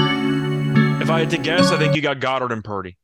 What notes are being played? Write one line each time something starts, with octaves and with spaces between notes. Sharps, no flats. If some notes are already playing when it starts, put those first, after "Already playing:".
Already playing: D3 A3 C#4 F#4
D3 A3 C#4
D3 F#3 C#4 C#5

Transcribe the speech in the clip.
If I had to um, guess, I think you got Goedert and Purdy.